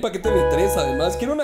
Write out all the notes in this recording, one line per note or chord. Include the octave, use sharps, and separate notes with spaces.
C#2 D#4 B4 G#5 F#6